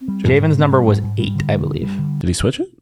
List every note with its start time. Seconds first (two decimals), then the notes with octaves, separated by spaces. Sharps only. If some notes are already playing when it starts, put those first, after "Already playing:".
Already playing: C4
0.08 G3
0.24 G#2
0.40 G#2
0.56 C4
0.72 G3
0.88 G#2
1.03 G#2
1.19 G3
1.35 D3
1.51 G2
1.66 G2
1.82 G3
1.98 D3